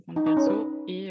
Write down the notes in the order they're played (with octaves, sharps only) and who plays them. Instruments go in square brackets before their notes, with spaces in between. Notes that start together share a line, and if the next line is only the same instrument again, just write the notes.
[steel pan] D#4
D#4
C#4
B4